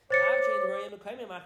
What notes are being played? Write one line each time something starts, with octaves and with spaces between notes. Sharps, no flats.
C5 C#5 D6 A6 C#7